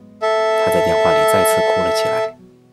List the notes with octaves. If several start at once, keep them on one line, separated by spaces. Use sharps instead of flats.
A4 E5